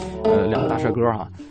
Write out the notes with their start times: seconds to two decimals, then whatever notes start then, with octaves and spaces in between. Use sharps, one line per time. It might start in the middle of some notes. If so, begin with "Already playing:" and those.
Already playing: F#3
0.09 A2
0.25 A3
0.55 C3 D#3